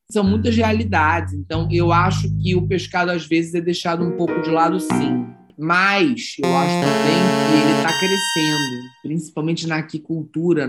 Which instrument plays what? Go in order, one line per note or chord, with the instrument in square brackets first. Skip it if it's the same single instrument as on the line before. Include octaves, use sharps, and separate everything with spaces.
[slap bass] F#2
G#1
[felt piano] F#3 A#3
[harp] D#4 F#4 [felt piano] A#4 B4
[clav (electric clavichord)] B1 [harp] F4 G4
[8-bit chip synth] F3
C#3 A3
A#5 G6